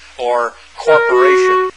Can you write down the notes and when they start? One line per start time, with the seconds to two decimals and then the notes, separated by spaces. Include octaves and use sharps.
0.87 A#4
1.10 F#4